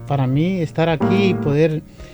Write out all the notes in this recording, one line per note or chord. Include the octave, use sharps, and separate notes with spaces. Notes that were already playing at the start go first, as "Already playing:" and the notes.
Already playing: A#2
A2 G3 A#3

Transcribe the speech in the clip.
para mí estar aquí y poder